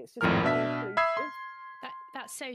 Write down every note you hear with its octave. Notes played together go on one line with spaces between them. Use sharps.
G#1 F2 A2 F3 A#4 F6
B2 D4 E5 B6
E5 B5 D#6 E6 G#6 C7
C6